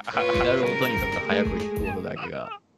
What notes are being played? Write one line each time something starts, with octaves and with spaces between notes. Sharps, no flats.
F4 B4 C#5
C#3 G3 A#4
G#3 A3 G#4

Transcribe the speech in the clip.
メタルをとにかく早く弾くことだけが